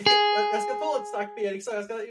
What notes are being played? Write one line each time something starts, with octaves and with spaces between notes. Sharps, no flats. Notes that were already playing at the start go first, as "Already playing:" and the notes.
G#4